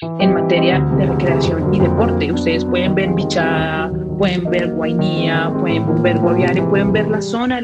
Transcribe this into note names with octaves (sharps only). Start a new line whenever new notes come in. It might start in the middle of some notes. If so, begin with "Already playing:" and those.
E3
G3 C4 D#4 G4
E3
G3 C4 D#4 G4
D2
C3 E3 G#3
D2
C3 E3 G#3
F2
D3 F#3 A#3
F2
D3 F#3 A#3
F#3
B3 D4
F#3
B3 D4
D#3
G3 C4 F4 G#4
D#3
G3 C4 F4 G#4
D#2
D#3 F#3
D#2
D#3 F#3
F#3
A#3 D#4
F#3
A#3 D#4
D#3
G#3 C4
D#3
G#3 C4
A2
F3 A#3
A2
F3 A#3
C3
E3 G#3
C3
E3 G#3
G3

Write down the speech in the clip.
en materia de recreación y deporte. Ustedes pueden ver Bichada, pueden ver Guainía, pueden ver Guaviare, pueden ver la zona de